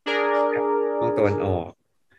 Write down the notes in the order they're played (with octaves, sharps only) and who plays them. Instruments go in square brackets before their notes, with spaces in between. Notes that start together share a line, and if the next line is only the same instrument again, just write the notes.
[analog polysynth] D4 G#4 A#4 D5